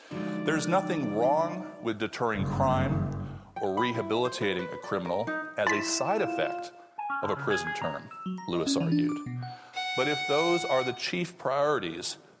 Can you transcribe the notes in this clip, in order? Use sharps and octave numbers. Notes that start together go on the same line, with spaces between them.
D3 F3 F#3 G#3 D#4 D5
F#1 G2
G5
B5
E4
C5
B4
B4
D5
A#4
D#4
E4 C6 A6 B6 E7
F4
G#5
C#4
D3
C#3
G#4
G#4
A#5
E6
F#3
A#5
D#5
C#4
E3
D4
D6
B2
F#5
F#5